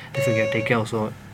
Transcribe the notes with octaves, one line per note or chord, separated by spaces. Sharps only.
C#5